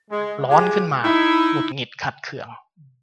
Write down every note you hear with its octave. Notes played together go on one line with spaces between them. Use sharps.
G#3
G#3 F4 G4
D#4 E4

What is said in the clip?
ร้อนขึ้นมาหงุดหงิดขัดเคือง